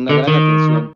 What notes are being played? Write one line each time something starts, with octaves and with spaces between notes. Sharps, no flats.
D3
D#3